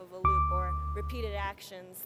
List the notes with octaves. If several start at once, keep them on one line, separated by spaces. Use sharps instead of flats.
D2 D6